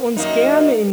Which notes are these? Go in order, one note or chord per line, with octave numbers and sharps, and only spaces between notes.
F#2 A#3 D#4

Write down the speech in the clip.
uns gerne in